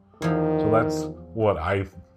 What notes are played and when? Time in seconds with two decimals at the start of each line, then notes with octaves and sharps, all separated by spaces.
0.22 E2 D#3 F3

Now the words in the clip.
So that's what I